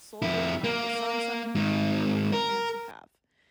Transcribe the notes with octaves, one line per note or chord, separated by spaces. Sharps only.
F2 E4
A#3
G#2 D#3
A#4